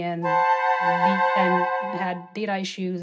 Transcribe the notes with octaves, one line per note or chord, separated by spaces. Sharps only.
C5 F#5 A5 B5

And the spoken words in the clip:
and leak and had data issues